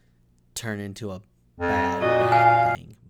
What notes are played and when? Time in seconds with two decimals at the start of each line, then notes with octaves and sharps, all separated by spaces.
1.60 F2
2.00 A#2 F#4 D#5
2.32 F5 G#5